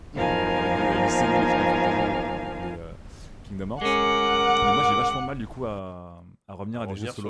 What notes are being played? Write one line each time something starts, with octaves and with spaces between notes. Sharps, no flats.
E2 F3 D#4 A#4 F5 G#5
G#3 C#4 A#4 F#5 D6